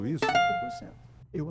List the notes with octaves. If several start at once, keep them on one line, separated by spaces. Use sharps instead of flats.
A4
F#5
F5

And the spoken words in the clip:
90%. isso? 90%. Eu